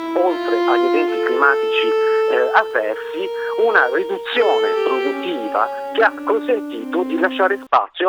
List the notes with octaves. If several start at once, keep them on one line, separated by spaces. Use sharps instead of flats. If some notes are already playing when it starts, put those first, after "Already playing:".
Already playing: E4
F4
A4
A#4
A4
G4
C#4
D4
C4